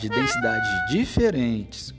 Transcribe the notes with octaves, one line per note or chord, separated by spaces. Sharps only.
A#4
G#4
F5
F#5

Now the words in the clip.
de densidades diferentes